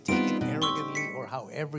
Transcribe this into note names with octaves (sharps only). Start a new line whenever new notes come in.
G3 B3 C4 D#4 F4 D7
B2
G4 C6 C#6 E6
B6 C#7